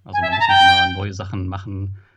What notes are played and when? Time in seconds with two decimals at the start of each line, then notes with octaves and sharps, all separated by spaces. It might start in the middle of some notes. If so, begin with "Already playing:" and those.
0.13 G#5
0.22 E5
0.31 A5
0.40 A#5
0.49 G5